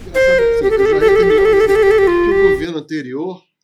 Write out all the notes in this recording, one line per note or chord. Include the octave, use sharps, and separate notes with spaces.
C5
A#4
G4
A4
G4
A4
G4
A4
G4
A4
G4
A4
G4
A4
G4
A4
G4
A4
G4
A4
G4
F4
G4